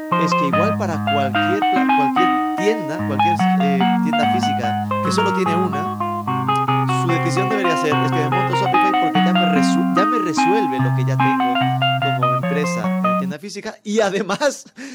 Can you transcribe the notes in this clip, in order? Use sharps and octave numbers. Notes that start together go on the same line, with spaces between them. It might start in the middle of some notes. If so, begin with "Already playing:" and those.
Already playing: D#4
F3 C5
C5
G#2 D#5
G#2
F5
D#4 F5
F#5
C4
G#5
D#4 F#5
D#4
G#2
G#5
F#3 F#5
F5
A#3 F#5
F5
G#2 F#5
F#5
G#2 F#5
C5
F#3
A#4
G#2 G#4
F#4
G#2
F4
C3 F#4
G#4
C3 G#4
F#4
C4 F#4
F#4
C4
F4
C3 F#4
F#4
C4 G#4
A#4
F#5
D#4 G#5
F#5
F#3 F#5
F5
C4
D#4
C4 G#5
C3
C4 G#5
F#5
F5
C3 F#5
F5
C3 F5
D#5
F3 C#5
C5
F#3 C#5
D#5